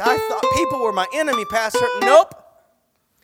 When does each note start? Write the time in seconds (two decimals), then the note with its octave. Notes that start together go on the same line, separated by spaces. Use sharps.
0.06 A4
0.43 C5
1.33 D6
1.74 B4
2.01 G4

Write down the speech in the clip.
I thought people were my enemy, Pastor. Nope.